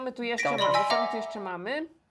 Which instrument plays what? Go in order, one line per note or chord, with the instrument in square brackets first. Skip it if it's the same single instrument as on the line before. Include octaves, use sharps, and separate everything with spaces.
[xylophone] A#6 B6 D7
D5 D#5 B5 C6
D#5 G#5 E6 B6
E5 F#5 A#5 D6 A#6